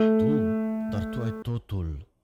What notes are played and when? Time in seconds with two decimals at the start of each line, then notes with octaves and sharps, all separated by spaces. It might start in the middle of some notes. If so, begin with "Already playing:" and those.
Already playing: A3